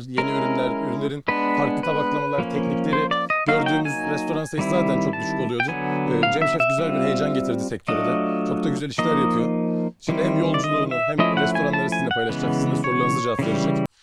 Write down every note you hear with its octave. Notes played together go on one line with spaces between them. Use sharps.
G#3 C#4 E4 A#4
G#3 B3 D4 B4
B4
F3 A#3 C#4
C5
D5
D#5
F#3 A#3 D#4 F5
G5
G#5
D#3 G3 C4 E4
A5
G5
D3 F#3 B3 G#5
F5
E5
E5
G3 C4 F4
F#3 A3 D4 F4 D#5
F3 A#3 D#4 D#5
D#3 G3 C4 E4
D5
D#5
E5
F3 A3 C#4 E4 D#5
F#5
G#5
A5
G#5
F#5
C#3 E3 G#3 B3
C#5
C#3 E3 G3